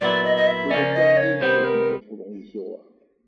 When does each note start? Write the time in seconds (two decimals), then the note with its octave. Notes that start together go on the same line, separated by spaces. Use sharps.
0.01 A#2 F#3 B3 E4 D5
0.25 D#5
0.37 D#5
0.47 E5
0.70 C#3 F3 A#3 C#4 D5
0.95 D#5
1.17 C#5
1.41 C3 D#3 G3 B3 C5
1.64 A#4